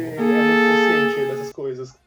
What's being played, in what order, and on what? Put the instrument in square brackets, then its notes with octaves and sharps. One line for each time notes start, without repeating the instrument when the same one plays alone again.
[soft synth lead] A#3 [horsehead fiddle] G#4 [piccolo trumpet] A4